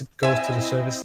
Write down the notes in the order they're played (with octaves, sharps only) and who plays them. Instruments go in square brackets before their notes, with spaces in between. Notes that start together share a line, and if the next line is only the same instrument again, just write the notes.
[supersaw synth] C4 E4 D#5 [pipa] E5 G#5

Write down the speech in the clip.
it goes to the service